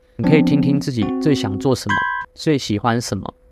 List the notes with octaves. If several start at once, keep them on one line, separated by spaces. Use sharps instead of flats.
F3 B3 C4 D4
C4 F#4
B5 C6 G6 G#6